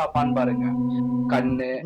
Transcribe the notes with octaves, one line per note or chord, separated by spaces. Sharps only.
C3 B3